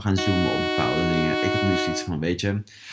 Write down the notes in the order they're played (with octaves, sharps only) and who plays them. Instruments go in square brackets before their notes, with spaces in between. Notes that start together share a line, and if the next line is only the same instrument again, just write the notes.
[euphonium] D#4 [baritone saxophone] F#4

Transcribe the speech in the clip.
gaan zoomen op bepaalde dingen. Ik heb nu zoiets van, weet je,